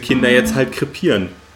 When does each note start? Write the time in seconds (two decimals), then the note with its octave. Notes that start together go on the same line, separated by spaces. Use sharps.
0.09 A#3
0.14 C#4
0.19 A3